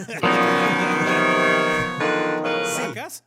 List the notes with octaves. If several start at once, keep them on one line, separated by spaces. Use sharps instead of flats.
A#2 D#3 F3 F#3 B3 C#4 D#4
C3 C#5
D3 D#3 F4 B4
A2 C#3 A#4 B4